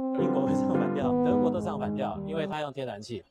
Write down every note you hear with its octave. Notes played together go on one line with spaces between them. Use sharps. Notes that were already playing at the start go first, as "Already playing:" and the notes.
Already playing: C4
D3 G3 B3 F4
G2
D3 G3 B3 F4
G#1 B3
G#2 D#3
G#1 G#3
G#2 D#3
D#2 G3